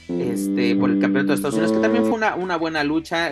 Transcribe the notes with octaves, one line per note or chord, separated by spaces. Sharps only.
F2
G2
A2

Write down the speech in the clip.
este, por el campeonato de Estados Unidos, que también fue una, una buena lucha.